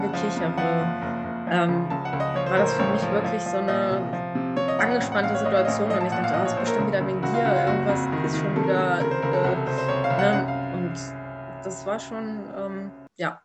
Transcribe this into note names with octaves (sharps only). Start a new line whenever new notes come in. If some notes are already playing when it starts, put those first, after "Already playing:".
Already playing: F#1 C#3 F#5 A5
F3
F2
F3 F#5
F#1
F#1
F#1
F3
C#2
C#2 A5
F#5
C#2
D#5
F3 C#5
C5
A2 A#4
C5
A1 C#5
F3
F3
F3
A#2 D#5
C2
F3
C3
C3 C#5
D#5
F2 F#5
F#5
A1
F#5
A1 F5
C#5
A2 D#5
F5
D#5
A1
F3 D#5
A5
A#2 F#5
F5
A#1 D#5
C#5
A#1 C5
A#4
C#2
C#2
C#2 F#4
F4
C#2 F#4
F4
F#1 F#4
F2
D#3
D#3
C3 A4
A#4
A4
C3
C#2 A#4
C5
C#2 A#4
A4
C2 F#4
A4
C2 C5
C5
C2 C#5
F5
C2
F#5
F#2 F#5
F5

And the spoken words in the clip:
Gekichere. Ähm, war das für mich wirklich so eine angespannte Situation und ich dachte, ah, ist bestimmt wieder wegen dir, irgendwas ist schon wieder, äh, ne? Und das war schon, ähm, ja,